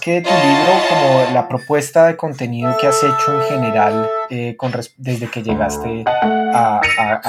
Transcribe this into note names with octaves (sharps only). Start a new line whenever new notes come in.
E4 F4 C#5 D#5 F#5 A5
A4 E5
D2
D#5 F#5 A5
A3 F#5
E6 A6 A#6 C#7 D#7 F7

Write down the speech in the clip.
que tu libro, como la propuesta de contenido que has hecho en general eh, con, desde que llegaste a, a,